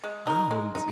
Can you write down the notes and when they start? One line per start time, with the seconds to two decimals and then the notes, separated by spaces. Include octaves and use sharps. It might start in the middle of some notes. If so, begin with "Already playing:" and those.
0.04 G#3
0.27 D#4 A#4
0.51 G#3
0.75 D#4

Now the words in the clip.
Ah, und okay.